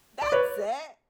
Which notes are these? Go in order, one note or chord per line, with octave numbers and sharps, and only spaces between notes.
D5
B4 C#5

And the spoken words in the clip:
That's it.